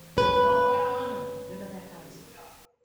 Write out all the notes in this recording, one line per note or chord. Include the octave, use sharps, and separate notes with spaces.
C#4 B4